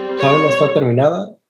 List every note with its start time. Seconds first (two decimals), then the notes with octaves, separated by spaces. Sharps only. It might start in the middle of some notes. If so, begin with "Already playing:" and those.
Already playing: G3 C4
0.18 C#5